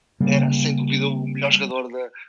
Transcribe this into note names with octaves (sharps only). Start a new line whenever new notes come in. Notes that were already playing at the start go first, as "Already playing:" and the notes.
C#3 G3 A#3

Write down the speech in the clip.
era sem dúvida o melhor jogador da,